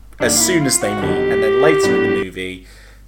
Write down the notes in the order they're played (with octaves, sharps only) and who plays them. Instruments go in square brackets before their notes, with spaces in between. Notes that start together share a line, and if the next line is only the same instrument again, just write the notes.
[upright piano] F#2 D#3 F#3 A#3 [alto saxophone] D4
[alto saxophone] F4
E4
F4
F#4
[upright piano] F2 D3 F#3 B3 D#4 [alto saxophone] G4
[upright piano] A2 F#3 B3 D4